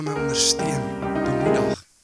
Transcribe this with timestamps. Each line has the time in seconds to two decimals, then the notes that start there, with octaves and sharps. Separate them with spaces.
0.06 G#4
0.16 C#2 A#3 A#4
0.59 C3 G3 A#3 G4
1.02 C#2 G3 G4
1.15 D#4
1.24 F4
1.40 G4
1.46 C3 G3 G#3 A#3 G#4